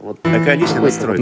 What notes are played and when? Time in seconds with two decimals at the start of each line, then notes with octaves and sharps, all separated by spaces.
0.25 E3
0.61 A1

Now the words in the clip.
Вот такая личная настройка.